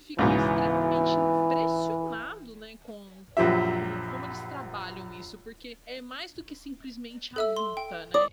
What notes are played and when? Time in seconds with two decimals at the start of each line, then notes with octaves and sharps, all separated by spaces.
0.19 C#2 G#2 B2 E3
3.37 A#1 F#2 F3 G4 E5
7.36 A4 E5 E6
7.56 C6
7.77 G5
8.14 D5 D#6